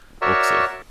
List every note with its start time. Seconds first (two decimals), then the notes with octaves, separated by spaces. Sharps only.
0.22 F#4 A#4 C#5 D5 E5